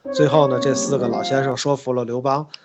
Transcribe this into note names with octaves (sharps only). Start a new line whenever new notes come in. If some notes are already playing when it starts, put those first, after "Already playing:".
C4 D#4 C#5
C5
C#5
C4 D#4
C4
A#3 C#4
G3 A#3
F3 G#3
D#3 G3 D#5
F3 F5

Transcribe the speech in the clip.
最后呢，这四个老先生说服了刘邦，